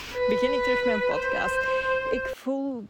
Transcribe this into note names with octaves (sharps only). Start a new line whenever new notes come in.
B4
C5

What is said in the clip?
begin ik terug met een podcast. Ik voel